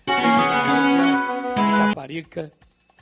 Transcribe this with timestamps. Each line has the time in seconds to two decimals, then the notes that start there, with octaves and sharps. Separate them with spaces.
0.08 C#4 F#4
0.17 B3
0.23 A#3 C#4
0.38 B3 G#4
0.53 B4
0.68 B3 C#4
0.83 B3
0.98 F#4
1.13 B4
1.28 B3
1.43 B3
1.57 G#3 E4
1.73 B4